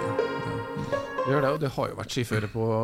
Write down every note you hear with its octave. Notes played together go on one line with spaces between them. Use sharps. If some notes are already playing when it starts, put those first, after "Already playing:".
Already playing: F2 C#3 F3 A#3 G#4 A#4 C5
A#4
C#5
C5